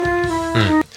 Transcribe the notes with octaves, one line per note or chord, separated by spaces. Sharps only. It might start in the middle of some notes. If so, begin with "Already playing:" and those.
Already playing: F4
E4
D#4